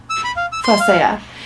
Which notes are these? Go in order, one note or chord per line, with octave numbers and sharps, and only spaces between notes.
E6
B5
F5
E6
C6
F5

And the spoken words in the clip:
Får jag säga.